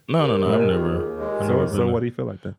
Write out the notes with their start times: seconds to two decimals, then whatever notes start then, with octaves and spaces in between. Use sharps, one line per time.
0.19 D#2 G4 A#4
0.39 G#3
0.45 G4 A#4
0.59 D#3
0.72 F4 G#4
0.80 D#2
0.99 D#2
1.19 G#3
1.26 G4 A#4
1.39 D#3
1.59 D#2